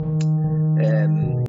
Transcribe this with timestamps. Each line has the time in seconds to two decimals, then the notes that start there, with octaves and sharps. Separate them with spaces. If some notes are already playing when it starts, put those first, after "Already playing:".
Already playing: D#3
0.44 D#3
1.22 B2